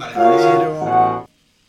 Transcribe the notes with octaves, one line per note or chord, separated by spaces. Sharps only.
F4 F#4 G#4 A#4 C#5 F5
A1 B2 C#4 F#5